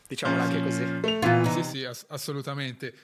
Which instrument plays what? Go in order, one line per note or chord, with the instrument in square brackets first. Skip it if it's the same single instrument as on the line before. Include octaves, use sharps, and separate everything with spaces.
[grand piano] A#2 F3 C#4
A3 F7
[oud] A#2 F4 [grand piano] E3 B3
[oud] C3 D#4